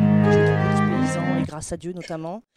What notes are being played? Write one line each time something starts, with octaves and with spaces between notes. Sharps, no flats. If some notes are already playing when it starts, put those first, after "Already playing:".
Already playing: G#2 D#3
G#4
G4
G2 D#3 C4